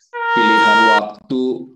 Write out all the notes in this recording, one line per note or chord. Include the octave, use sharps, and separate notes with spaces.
A#4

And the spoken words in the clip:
pilihan waktu